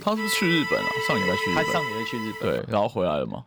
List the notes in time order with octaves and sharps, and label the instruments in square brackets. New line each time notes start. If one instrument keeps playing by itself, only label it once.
[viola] A4 B5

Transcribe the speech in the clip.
他，他是不是去日本啊？上礼拜去日本，他上礼拜去日本，对，然后回来了吗？